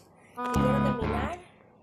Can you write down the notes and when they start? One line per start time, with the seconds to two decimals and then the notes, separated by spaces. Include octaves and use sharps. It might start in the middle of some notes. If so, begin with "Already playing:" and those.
0.38 B3
0.55 C#2 A2
1.01 D2 G#2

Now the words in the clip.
Y quiero terminar